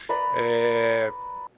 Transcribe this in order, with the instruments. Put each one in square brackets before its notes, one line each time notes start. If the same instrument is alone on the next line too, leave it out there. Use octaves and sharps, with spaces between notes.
[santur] B4 D5 A#5 B5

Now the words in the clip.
É,